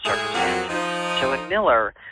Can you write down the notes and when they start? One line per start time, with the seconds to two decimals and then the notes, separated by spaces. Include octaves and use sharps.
0.05 A2 G#3 A3 G#4
0.34 F2 F#3 G3 A#3 C4 F#4
0.69 F3 D#4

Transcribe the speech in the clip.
circumstances. So in Miller,